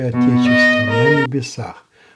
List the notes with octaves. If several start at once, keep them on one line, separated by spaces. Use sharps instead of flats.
B2
D#5
A#4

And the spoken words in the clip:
Отечество на небесах,